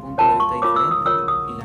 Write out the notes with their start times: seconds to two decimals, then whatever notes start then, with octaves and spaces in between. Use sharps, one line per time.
0.18 F4 A#4 C#5 A5
0.40 C#6
0.62 F4 A#4 C#5 D6
0.76 E6
0.91 D#6
1.06 F4 A#4 C#5 E6
1.28 D#6